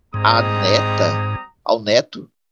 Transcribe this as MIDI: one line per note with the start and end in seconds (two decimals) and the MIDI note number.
0.14 1.36 44
0.14 1.46 55
0.14 1.40 56
0.14 1.40 60
0.14 1.46 82
0.14 1.46 87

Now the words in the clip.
à neta, ao neto,